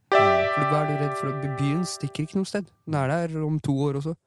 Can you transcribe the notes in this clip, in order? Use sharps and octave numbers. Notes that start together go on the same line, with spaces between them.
G4 D5 E5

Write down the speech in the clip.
Mm. For hva er du redd for? Byen stikker ikke noe sted. Den er der om to år også.